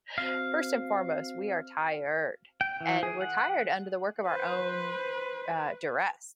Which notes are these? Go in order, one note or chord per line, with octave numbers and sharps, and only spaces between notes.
C4 F#4 C5 F5
G5
E3
G#4
F#5
B4 C5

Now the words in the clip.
First and foremost, we are tired, and we're tired under the work of our own uh, duress.